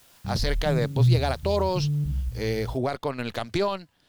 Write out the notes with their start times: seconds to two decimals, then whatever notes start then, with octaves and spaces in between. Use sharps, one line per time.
0.24 G2
0.38 D#1
0.66 D#3
0.80 C#3
0.96 B2
1.15 D#2
1.43 E2
1.75 D3
2.05 C2
2.26 A#1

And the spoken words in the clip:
acerca de pues llegar a toros, eh, jugar con el campeón.